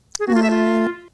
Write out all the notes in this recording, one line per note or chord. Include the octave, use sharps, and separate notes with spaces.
G#4
F#4
F4
E5
F4